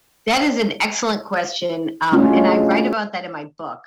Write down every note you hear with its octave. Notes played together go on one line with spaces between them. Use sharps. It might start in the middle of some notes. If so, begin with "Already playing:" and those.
G#3 A3 C#4 D4 F4 F#4